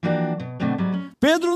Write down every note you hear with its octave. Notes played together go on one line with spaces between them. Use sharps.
E3 F3 A#3 D4 F#4 G4
B2
B2 D3 A3 B3 C4 D4
G#2 F#3 G3
C#4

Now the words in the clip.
Pedro